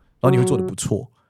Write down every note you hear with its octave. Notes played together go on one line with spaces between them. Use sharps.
F#3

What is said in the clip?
然后你会做的不错。